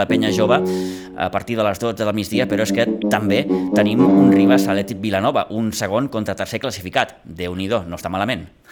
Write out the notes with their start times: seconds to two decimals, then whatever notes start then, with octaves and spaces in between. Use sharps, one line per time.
0.09 F2
0.26 F#2
2.33 G2
2.51 G2
2.69 G2
2.86 A2
3.02 G#2
3.26 G2
3.49 F#2
3.72 G#2
3.99 F#2
4.07 G2